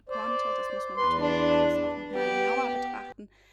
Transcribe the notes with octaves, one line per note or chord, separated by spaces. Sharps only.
C5 D5
E2 B4 C6
D4
B3 G4